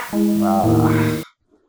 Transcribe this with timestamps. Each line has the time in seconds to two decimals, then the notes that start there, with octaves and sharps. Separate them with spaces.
0.13 G#3 E4
0.63 D#2 A2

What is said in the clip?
Ah.